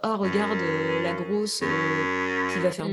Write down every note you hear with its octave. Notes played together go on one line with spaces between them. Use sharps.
F#2
F#2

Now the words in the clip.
Ah, regarde la grosse qui va faire mmh.